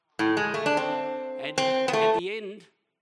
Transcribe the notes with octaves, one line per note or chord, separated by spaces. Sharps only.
A2
G#3
A3
D4
C4
C4
B3
A3